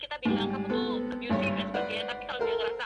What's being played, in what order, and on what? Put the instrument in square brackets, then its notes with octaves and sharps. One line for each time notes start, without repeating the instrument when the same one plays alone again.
[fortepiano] G#2 G3
B3 C4 A4
G#1 G2 C#5
B4 C5 D5 F#5
A4 A#4 C5